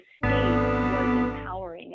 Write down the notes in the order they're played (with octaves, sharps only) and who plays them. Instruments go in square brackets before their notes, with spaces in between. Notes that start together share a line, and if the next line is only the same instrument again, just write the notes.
[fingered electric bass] G#1 [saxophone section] F2 D3 D4 [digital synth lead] B3